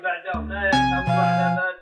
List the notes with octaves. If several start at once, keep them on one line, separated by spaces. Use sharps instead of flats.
D2
A#1 C3 C4 G#5
B2 F3 F5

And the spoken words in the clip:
بعدهم لا يفهم معنى ما